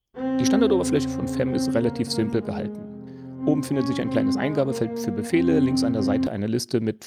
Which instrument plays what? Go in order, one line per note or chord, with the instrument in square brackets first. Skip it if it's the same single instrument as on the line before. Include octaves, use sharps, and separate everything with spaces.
[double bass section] E2 C#3 C4
C4
C4
A#3
A#3
G#3
F2 C3
C4
C#4
C4
G#3
A#3
F2 C3 C4
C4